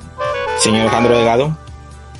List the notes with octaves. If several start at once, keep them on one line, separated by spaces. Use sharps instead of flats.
C5 D5
B4 C#5
A4 B4
A#4 C5
G4 A4
F#4 G#4
C#4 D#4
C#4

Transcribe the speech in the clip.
Señor Alejandro Delgado.